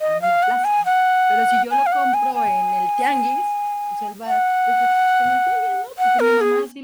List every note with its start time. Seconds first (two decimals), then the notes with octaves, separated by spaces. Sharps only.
0.01 D#5
0.22 F5
0.43 F#5
0.64 G#5
0.86 F#5
1.71 G#5
1.86 F5
1.92 F#5
2.14 G#5
2.35 G#5
4.27 F#5
5.99 F#5
6.20 A#4
6.41 G#4